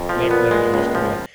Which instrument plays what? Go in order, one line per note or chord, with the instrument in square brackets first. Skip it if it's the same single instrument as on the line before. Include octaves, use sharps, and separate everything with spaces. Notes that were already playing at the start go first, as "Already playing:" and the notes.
Already playing: [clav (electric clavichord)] F2
[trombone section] A#2 [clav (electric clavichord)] F3
[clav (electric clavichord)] B3
G#3
C#2
F3